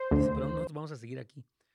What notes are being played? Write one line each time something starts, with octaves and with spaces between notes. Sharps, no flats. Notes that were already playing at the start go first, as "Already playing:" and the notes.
Already playing: C5
D2